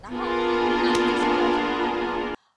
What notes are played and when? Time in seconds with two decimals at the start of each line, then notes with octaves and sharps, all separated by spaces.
0.11 A#3 B3 D4 F4 G#4 A#4